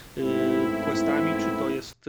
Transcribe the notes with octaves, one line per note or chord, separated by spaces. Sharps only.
G#2 A3 B3 C4 E4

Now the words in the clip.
y, questami, czy to jest...